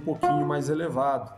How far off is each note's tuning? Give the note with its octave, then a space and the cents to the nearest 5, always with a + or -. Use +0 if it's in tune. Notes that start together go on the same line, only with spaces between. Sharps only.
F4 +30